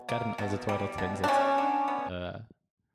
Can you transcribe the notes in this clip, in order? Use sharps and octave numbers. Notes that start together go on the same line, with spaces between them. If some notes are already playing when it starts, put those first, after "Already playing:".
Already playing: B2
A#3
B2
G3
B2
D4
G3 C#4
D3
B3